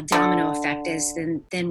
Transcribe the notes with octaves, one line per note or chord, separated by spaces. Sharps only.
D3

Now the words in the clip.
domino effect is then then